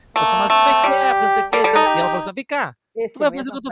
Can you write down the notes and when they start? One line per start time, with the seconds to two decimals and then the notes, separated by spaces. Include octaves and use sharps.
0.16 A3 A#3
0.50 A3 C4
0.84 G3 G4
1.53 G3 A4
1.64 G3
1.75 D#4
1.86 G4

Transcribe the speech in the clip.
assim, mas como é que é? Não sei o quê. então- E ela falou assim: vem cá, Esse tu vai fazer o que eu tô